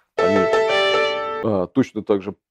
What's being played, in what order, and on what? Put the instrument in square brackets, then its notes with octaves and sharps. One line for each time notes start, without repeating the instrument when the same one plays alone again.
[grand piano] A4 [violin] E5
[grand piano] A4
A4
[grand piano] G4 [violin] D5
[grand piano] A4